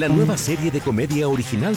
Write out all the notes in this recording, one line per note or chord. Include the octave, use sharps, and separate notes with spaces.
D#3